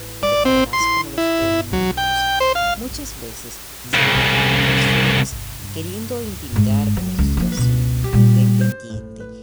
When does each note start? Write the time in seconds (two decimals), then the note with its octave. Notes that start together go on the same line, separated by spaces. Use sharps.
0.23 D5
0.45 C4
0.73 C6
1.18 E4
1.73 F#3
1.97 G5
2.40 C5
2.55 F5
3.94 C2 C#3
6.56 G#2
6.97 F#3
7.18 C#2
7.37 F3 A#3
7.57 C#2 B2
8.13 A#2 G3